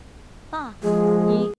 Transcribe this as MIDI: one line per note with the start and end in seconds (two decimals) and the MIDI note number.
0.84 1.44 53
0.84 1.44 56
0.84 1.49 68